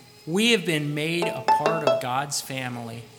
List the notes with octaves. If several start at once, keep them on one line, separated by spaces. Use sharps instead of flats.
A3
A5
A3
E5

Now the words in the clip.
we have been made a part of God's family,